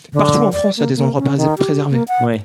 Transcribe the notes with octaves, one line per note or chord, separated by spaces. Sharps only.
D3
D5
A#3
A#3
C#4
D#3
G4
A#3
F#5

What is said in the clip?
partout en France, il y a des endroits prés- préservés. ouais.